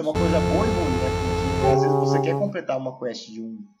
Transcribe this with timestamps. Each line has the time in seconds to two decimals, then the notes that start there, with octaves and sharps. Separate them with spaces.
0.14 G#1 F2 F3 A4
1.62 C#3 G4 G5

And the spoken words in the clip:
Isso é uma coisa boa e ruim, né? Porque às vezes você quer completar uma quest de um